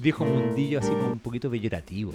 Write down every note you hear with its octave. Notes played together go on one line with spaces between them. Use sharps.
A#2 A3 E4 A#4
A2 G3 D4 G4 A#4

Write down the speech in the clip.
Dijo Mundillo así como un poquito peyorativo.